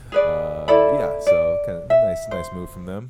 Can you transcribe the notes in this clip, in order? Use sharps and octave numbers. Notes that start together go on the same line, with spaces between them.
G#4 B4 D5
E4 A4 D5 B5
D5
E5
C5